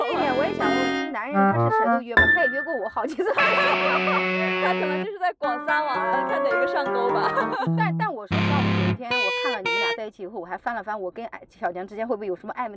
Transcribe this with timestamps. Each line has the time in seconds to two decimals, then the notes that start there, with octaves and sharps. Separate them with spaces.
0.13 F1 D4 E4
0.60 C#4 D#4 F#4 F5 D#6
1.34 G3
1.52 A#2
1.70 A4
1.85 A#3
2.17 A6
3.39 F#3 E5
5.43 D4
5.68 E4
5.94 F#3
6.13 C4
6.29 C#5
6.51 F4
6.86 G3
7.09 D#3
7.24 D#5
7.40 A3
7.67 E3
8.32 G#2 F3
9.11 B4
9.66 A#4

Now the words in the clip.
这一点我也想问问，男人他是谁都约吗？他也约过我好几次。他可能就是在广撒网看哪个上钩吧。但但我说实话，我有一天我看了你们俩在一起以后，我还翻了翻我跟小强之间会不会有什么暧昧？